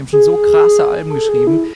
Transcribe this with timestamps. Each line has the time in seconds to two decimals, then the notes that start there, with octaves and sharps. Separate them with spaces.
0.13 G#4
1.10 A4
1.29 G#4
1.47 E4